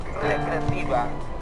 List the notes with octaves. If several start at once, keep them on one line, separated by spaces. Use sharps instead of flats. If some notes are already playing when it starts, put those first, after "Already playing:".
D3 A#3 G5